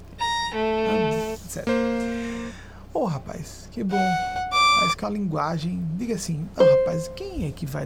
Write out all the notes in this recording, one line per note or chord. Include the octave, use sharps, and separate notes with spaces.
A#5
A3
A#3 C5
F#5
D6
C5